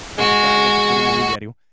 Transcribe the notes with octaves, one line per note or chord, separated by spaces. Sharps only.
G#3 F#4